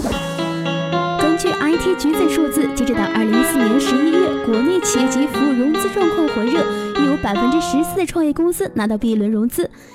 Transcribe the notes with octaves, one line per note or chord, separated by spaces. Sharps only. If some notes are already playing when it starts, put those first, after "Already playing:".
E3 C#4
E4
C#4
F4
G4
G4
C4 A#4
C#4 G#4
C#4
E4
E4 G4
G#4
C#4
G4
G#4
A#4
G#4
C4 A#4
A#3 G4
G4
G#4
A#4
A#4
G#3 G#4
F3 G4
F3 F4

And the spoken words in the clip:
根据 IT 橘子数字，截止到二零一四年十一月，国内企业级服务融资状况火热，已有百分之十四的创业公司拿到 B 轮融资，